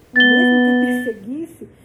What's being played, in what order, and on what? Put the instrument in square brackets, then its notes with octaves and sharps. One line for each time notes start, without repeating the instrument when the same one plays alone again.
[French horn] B3 [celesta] A6 G7